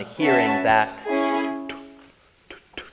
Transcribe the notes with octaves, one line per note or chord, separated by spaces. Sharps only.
C#4 F#4 B4 E5 A5
C#4 E4 G#4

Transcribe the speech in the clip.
hearing that